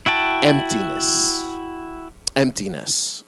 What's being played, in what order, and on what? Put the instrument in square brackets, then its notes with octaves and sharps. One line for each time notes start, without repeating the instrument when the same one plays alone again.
[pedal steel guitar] E4 F#4 G5 A5